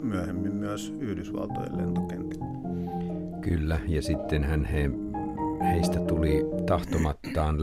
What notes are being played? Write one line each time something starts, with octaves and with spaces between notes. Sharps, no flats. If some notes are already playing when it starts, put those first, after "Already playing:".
Already playing: D#3
G#2
G#2
D#3
D#3
G#2
G#2
C3 G5
F2
F2 G#5
D#3
C3 G#5
F2 F5
F2 G5
D#3 D#5
D#3 F5
D#3
G#2
G#2 D5
D#5
D#3 F5
D#3
G#2
G#2
D#3 G#5
D#3 A#5
F2 G5
F2 D#5
D#3 D5
D#3 A#4
F2 D5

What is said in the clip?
myöhemmin myös Yhdysvaltojen lentokentillä. Kyllä, ja sitten hän he, heistä tuli tahtomattaan